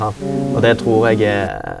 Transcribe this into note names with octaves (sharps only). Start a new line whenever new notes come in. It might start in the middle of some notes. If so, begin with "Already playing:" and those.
C#3 G3
B2
B2
A#3
G3
B2
G#3
F4